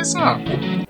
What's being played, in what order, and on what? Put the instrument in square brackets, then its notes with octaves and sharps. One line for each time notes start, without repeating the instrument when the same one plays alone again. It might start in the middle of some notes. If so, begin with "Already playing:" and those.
Already playing: [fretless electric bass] E3 A3 C#4
[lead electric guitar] B2
[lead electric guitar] C#3 [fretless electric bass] E3 A3 C#4
[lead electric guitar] F#3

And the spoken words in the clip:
isso, não.